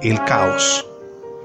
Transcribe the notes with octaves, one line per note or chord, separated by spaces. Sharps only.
C#4